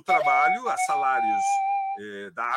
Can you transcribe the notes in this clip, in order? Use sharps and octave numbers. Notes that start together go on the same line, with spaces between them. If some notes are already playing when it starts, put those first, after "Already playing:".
F#5
D#5
F#5
G5
F#5
G5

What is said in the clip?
trabalho a salários é, da